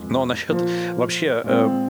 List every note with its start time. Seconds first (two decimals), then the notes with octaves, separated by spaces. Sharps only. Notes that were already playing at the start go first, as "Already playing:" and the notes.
Already playing: F2 E3 G#3
0.50 A#2 F3 A#3 F4 C5
1.44 A#2 G#3 C4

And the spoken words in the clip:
Но насчет вообще